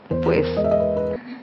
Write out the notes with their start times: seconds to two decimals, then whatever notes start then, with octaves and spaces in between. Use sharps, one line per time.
0.10 E2 C5
0.34 A#4
0.57 G#3 D#5
0.64 E5
0.71 D#5
0.80 B4
0.97 B4